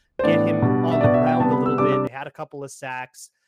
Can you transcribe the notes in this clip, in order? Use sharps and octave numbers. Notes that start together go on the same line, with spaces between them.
C5
A2 E3 B3 D4 D5
B2 G3 D4
E5
B2 B3 D4 D5
E5
G5
C3 G3 B3 A5
B5
E6
C3 G3 D4 D6
D6